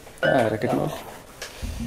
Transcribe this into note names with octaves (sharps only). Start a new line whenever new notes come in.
C5 C#5 D#5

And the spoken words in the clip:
Það er ekkert mál.